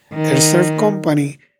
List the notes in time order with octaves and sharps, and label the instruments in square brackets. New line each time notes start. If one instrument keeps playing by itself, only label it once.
[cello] D#3